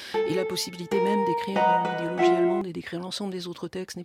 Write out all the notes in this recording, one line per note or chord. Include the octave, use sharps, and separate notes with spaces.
A4
A#4
B4 D#5 F#5 A#5
B4
F4 E5 F#5